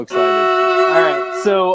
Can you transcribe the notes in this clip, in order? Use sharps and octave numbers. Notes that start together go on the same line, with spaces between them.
F#4 E5